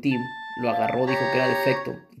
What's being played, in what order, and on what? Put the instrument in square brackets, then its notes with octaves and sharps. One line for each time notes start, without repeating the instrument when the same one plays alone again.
[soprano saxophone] A5
[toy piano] D5 F5
[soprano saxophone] G4 [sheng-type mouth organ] C#5 A#5